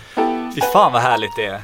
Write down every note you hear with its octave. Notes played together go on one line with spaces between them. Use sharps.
B3 E4 G4 A4
B4 F#5 G#5
A#5